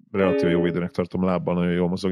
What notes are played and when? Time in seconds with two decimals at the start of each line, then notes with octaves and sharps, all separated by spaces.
0.15 A4
0.19 D5
0.24 C#4
0.28 G#4